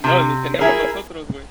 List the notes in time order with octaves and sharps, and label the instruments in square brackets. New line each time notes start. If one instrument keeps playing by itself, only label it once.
[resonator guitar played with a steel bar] C3
E4 G#4 A#4